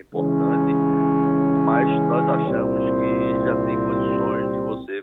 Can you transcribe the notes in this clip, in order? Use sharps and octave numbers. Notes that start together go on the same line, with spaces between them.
C#3 E3 G#3 C#4
C2 A#2 G3 C4